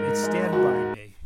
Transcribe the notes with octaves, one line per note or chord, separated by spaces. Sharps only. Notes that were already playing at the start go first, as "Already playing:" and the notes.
Already playing: G#2 A#4
G#3
F#4